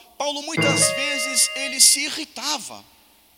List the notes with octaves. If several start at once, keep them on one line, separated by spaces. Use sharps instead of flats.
A2 D#3 E3 C7 F7
C#5 D#5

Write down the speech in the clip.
Paulo muitas vezes ele se irritava.